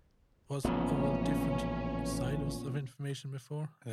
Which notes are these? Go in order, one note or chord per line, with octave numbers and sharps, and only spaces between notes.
A1 A#2 C#3 F3 B3 C#4